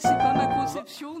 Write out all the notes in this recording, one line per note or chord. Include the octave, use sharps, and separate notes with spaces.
A#1 F#5
G5
A#1 G5
G5